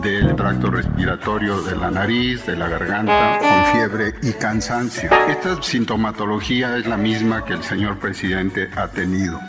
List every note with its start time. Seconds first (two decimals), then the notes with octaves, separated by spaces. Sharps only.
0.21 D2 C3 D#3 F3
0.38 B1
0.84 D1
3.07 G#3
3.43 D4
5.11 F#4 A4 D5 D#5 G#5 A#5